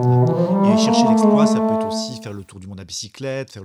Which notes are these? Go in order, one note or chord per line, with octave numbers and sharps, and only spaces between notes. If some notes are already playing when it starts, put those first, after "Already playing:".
Already playing: B2
E3
F3
F#3
G3
A3
A#3
A3
G#3
A3